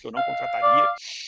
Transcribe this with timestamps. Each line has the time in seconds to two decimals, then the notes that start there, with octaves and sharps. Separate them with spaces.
0.17 F5
0.62 D5